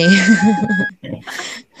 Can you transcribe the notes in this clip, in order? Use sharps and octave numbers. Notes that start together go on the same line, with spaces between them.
G6
G#5
G#6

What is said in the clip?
nih.